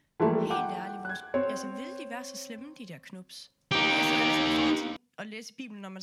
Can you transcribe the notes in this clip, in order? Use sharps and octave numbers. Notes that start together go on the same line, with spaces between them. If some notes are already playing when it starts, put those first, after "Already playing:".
E3 F3 G3 A3 A#3
F#5 G5 D6
F#6 G#6
C4 C#5
D#4 G4